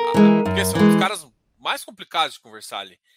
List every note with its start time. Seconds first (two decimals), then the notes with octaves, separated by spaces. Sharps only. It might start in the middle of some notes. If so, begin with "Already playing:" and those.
Already playing: A#4
0.14 E3 G#3
0.45 F#2
0.75 E3 G#3